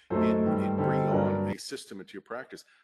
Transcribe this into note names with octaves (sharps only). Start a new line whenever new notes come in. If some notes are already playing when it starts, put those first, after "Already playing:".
F#2 F#3 A3 D#4 A4 C5
G2 D#3 G3
D3 G3 C4 D#4 A4 C5
G2 F#3 A#3 D4 A#4 D5